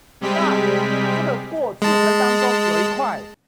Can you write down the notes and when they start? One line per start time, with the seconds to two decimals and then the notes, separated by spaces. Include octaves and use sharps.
0.21 C3 G3 G#3 G4 G#4 B6
1.82 G#3 A5